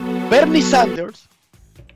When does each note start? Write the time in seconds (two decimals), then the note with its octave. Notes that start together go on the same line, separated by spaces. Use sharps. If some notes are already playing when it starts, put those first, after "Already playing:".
Already playing: F#3 B3 F#4 A4